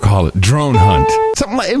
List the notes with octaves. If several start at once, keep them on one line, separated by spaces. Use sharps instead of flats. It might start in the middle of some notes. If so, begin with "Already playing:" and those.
A4